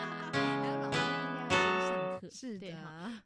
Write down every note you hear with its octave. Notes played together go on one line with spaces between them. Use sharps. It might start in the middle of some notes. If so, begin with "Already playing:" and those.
Already playing: E3 G#3 B3 E4 G#4
C#3 G#3 C#4
E3 B3 E4 B4
F#3 B3 F#4 A4